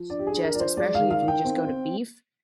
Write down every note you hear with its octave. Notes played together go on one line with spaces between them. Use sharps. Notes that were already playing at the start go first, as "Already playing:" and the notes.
Already playing: F3
D4 D5
G4
G#4
D4
A#4
F3 D5
C5
G#3 D5
D#3 F5
F5
D#3
G5
C4
C4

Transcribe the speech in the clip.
just, especially if you just go to beef,